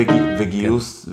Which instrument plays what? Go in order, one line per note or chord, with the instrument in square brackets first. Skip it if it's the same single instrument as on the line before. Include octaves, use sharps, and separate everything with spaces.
[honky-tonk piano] D3 D#4